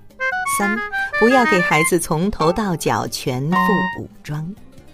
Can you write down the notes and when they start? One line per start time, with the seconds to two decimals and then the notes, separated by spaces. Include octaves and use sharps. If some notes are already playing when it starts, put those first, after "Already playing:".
0.20 C5
0.32 F#5
0.46 C#6
0.61 F4
0.76 G#4
0.92 G5
1.13 D5
1.30 G#4
1.44 D#4
1.59 D5
1.71 C6
2.40 G4 A4
3.52 F#3 F#4 A#5 C6